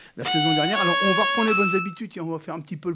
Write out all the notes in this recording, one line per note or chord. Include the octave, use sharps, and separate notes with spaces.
F#5
C#5
E6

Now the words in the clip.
la saison dernière. Alors, on va reprendre les bonnes habitudes et on va faire un petit peu le